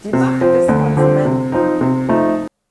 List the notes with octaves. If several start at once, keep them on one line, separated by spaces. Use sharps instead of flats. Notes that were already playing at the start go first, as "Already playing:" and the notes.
C3
F3 C4
D2
D3 F3 C4
C3
F3 C4 D#4
C3
F3 A3 D#4